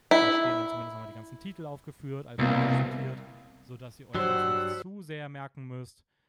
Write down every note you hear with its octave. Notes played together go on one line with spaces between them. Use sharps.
E4
C2 B2 A#3 C4
G2 F#3 G3 C5 F#5 E6